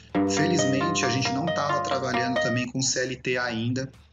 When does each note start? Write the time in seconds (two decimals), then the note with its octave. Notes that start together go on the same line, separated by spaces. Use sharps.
0.15 G2 A#3
0.37 A#3
0.59 D#5
0.81 F4
1.03 A#3
1.25 A#3
1.47 D#5
1.69 F4
1.91 A#3
2.14 A#3
2.36 D#5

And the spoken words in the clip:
Felizmente a gente não estava trabalhando também com CLT ainda.